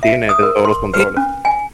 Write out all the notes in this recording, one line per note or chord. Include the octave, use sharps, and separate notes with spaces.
E5
D#6
A#4
C6
B4
C#4
G#5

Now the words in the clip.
tiene de todos los controles.